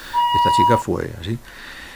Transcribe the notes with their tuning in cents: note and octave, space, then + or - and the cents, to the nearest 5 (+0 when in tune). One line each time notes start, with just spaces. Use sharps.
B5 -45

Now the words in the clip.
Y esta chica fue así.